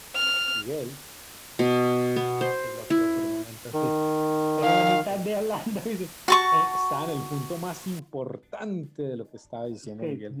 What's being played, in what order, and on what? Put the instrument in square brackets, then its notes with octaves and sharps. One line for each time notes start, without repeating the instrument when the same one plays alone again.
[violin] F6
[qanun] B2
B3
C5
E4
[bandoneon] D#3
[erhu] F5
[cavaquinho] F#4 A5 C#6